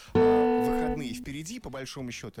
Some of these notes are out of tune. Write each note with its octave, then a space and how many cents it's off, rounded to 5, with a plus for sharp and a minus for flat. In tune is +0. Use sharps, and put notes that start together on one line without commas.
B3 +0 A4 +30